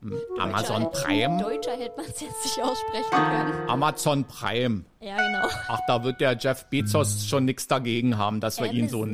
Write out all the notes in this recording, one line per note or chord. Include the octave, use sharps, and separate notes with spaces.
A#4
F#4
E3
F3
E3
C#5
D4
F5
A4
B4
A4
D#3 F3 F#5 C#6 D#6
F#5
G#2